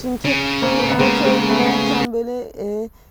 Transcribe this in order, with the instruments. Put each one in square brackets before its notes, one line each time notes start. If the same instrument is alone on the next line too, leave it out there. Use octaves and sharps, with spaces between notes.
[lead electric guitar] C#3
[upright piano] A#3 C4
B3
[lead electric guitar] C#3 [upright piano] G#3 A#3
[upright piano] G#3 A#3
A3 B3